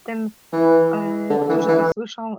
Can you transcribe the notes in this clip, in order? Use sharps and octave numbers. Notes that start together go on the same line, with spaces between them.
E3
D3
E3
E3